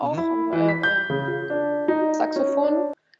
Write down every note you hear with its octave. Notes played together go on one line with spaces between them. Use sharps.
E4
E3
B6
G6
C#3
F4
D4
D#4
C#4
D4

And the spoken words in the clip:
auch mhm. am äh, äh, Saxophon.